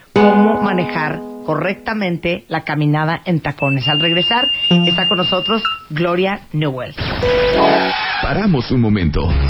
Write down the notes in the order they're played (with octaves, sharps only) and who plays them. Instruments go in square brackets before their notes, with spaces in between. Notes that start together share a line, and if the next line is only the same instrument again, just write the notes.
[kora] G#3 B3 F#5
[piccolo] E7
F7
[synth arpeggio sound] F3
E6
[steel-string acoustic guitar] B4
[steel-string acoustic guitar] F#2 [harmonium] D3 G#3 E4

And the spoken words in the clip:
cómo manejar correctamente la caminada en tacones. Al regresar está con nosotros Gloria Newell. Paramos un momento